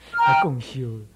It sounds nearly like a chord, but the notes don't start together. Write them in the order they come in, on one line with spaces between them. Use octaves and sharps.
F6 A#5 G5